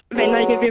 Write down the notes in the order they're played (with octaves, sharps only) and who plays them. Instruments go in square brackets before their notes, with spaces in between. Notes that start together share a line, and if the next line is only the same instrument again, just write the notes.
[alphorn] F#3 [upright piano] G#3 B3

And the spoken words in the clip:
wenn er irgendwie